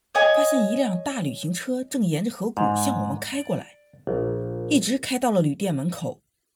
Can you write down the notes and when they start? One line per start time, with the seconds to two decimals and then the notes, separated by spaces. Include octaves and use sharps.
0.15 C#5 D#5 G#5
2.57 G#2
3.33 D5
4.07 A#1